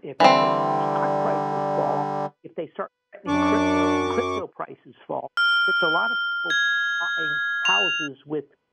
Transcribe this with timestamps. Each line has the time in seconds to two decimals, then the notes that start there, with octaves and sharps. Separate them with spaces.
0.20 D3 E3 G3 C4
3.28 F#2 D4 C#6 D6
5.37 F6
6.50 G#6
7.65 F7